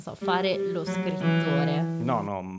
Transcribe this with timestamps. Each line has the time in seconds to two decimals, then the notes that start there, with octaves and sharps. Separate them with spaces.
0.21 G3
0.54 G3
0.87 F#3
1.21 E3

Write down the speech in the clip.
so, fare lo scrittore? No, no,